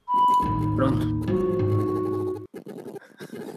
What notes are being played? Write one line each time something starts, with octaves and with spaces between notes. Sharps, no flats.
B5
A1 D#2 D#4
F3 F#3 F#4
G#2